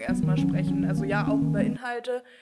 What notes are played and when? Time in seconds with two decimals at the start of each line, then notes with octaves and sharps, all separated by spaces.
0.08 F#3 B3
0.23 D#3
0.37 F#3 C#4
0.53 D#3
0.67 F#3 C#4
0.83 D#3
0.97 A#3 C#4
1.12 D#3
1.27 A#3 C#4
1.42 D#3
1.57 G#3 B3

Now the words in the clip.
erstmal sprechen. Also ja, auch über Inhalte.